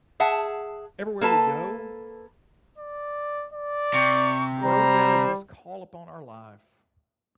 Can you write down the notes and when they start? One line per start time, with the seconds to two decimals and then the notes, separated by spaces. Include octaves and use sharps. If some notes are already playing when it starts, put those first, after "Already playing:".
0.20 G#4 E5 F#5 A5
1.21 A#3 A4 B4 A5
2.78 D5
3.53 D5
3.94 C3 C#6
4.63 G3 C5 A#5